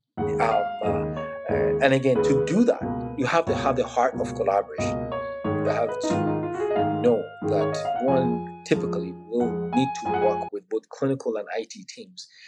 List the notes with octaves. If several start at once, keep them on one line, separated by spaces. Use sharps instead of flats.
D#2 C#3 G#3 F#5
F5
D#2 C#3 G#3 D#5
C#5
D#2 C#3 G#3
D#2 C#3 G#3 B4
C#2 B2 A#3
C#2 B2 A#3 C#5
C#2 B2 A#3
C#2 B2 A#3 D#5
C#5
G#2 D#3 G#3 C#5
D#5
B4
D#4
G#2 D#3 G#3 F4
D#4
F4
F#4
G#4
D#5
G#2 D#3 G#3 F5
G#2 D#3 G#3
C#5
D#5
F5
F#5
F2 F3 G#3 G#5
F2 F3 G#3
F2 F3 G#3 F#5
G#5
F2 F3 G#3 G#5
F#5
G#5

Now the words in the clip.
um, uh, uh, and again, to do that, you have to have the heart of collaboration. You have to know that one typically will need to work with both clinical and IT teams.